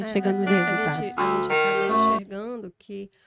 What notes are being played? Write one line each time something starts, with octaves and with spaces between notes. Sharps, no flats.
B3
D4
D2
D#3
G4
F#2 A3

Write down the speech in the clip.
É, Chegando a- os resultados. A gente, a gente acaba enxergando que